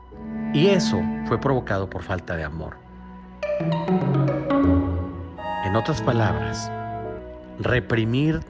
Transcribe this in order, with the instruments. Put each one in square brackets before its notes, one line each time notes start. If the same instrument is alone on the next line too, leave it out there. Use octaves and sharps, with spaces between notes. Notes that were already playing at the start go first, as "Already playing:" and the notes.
[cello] D3 A3
[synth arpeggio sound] D5
E3
A#5
F#3
C#3
D#4
C#5
C#4
F2
[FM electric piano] D#5 [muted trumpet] G#5 [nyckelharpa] A#5
[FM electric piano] A2 A4 [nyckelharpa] E4
[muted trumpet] F5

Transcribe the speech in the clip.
Y eso fue provocado por falta de amor. En otras palabras, reprimir